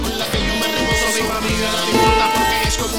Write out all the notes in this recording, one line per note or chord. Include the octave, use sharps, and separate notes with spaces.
C#2
D#4
F3
D#4 A4